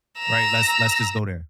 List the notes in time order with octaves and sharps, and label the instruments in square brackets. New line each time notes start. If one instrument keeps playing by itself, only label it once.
[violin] A#5 E6